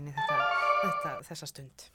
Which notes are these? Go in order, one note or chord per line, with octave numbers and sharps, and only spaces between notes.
A5
D5
F5
C#6
D5